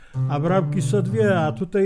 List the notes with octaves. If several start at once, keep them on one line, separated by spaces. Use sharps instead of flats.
C3
D3
B2
A2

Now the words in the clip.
A bramki są dwie, a tutaj